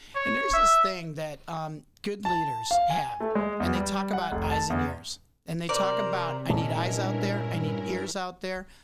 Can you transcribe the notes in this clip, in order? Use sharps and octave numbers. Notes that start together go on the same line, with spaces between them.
C#5
E5
A5
F5
G#5
A3
G#3
E2
G3
F#5
F1
A5
E2
C3 A#4 C5 D5 A#5
G2 A#2 G#3 C#4 D4 E4 A#4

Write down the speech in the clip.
and there's this thing that um, good leaders have, and they talk about eyes and ears. And they talk about, I need eyes out there, I need ears out there.